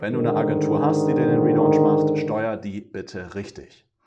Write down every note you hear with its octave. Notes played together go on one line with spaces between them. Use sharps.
G#2 D3 D#3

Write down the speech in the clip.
Wenn du eine Agentur hast, die dir den Relaunch macht, steuer die bitte richtig.